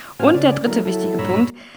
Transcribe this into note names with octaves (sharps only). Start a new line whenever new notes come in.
A2 C4 F#4 C5 G#5 F6
C#3 C#4 D5
F#3 A3 A#3 E4 A#4
F#3 E4 A4
G2 A#2 C#5 A#5 B5 E6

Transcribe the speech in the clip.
Und der dritte wichtige Punkt,